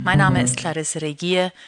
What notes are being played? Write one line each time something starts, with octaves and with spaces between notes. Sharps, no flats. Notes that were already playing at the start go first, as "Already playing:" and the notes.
Already playing: C3 G3 B3
D3
C3
B2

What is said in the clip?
Mein Name ist Clarisse Regier.